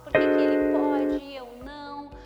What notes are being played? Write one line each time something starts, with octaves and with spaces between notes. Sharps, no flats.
D4 F#4 G#4 A4 C5 D#5